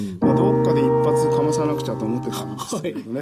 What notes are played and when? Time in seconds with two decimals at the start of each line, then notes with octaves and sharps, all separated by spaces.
0.22 D#2 C3 A#4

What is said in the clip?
まあ、どっかで一発かまさなくちゃと思ってたんですけれどね。